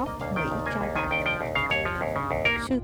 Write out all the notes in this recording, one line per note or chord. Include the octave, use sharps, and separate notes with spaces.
A#3 D#5
D#2 F5
D#3 G5
D#2
A#3 G#5
D#2
D#3 G#5
D#2 G5
F3 G5
D#2
C#3 F5
D#2 C#5
F3
D#2
C#3
D#2
A#3 A#4